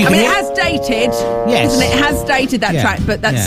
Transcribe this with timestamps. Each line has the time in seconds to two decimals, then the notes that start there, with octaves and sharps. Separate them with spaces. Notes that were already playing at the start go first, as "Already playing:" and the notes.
Already playing: C#3
0.97 A#2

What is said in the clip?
you I mean, hear- it has dated. Yes. Isn't it? It has dated that Yeah, track, but that's yeah.